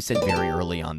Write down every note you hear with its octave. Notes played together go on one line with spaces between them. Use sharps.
D5
B4
A5
G4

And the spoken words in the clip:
said very early on